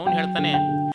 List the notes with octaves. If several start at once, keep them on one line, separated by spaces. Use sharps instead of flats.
F#3 G5
D3
G5
D3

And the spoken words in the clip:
ಅವನು ಹೇಳ್ತಾನೆ